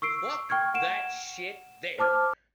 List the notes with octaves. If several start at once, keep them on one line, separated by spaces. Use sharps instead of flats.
C#6 E6 C7 D7
G5 C#6 F6 G#6
F#5 D7 E7
C5 A5 D6 F6